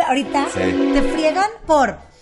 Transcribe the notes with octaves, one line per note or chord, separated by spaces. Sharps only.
C#4 E4 F#4 B4 C5